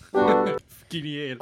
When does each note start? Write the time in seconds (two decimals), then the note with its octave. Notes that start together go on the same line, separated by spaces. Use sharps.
0.14 G3 B3 D4 F#4 G4
0.25 B4
0.28 A4